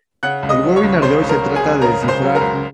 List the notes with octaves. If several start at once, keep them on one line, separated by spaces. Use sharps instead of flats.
C#3 F#5 F#6
C#2
D#5 D#6
F#3
C#5 C#6
C#2
C#3 C5 C6
C#2
A#4 A#5
F#3
G#4 G#5
C#2
C#3 A#4 A#5
C#2
C5 C6
F#3
A#4 A#5
C#2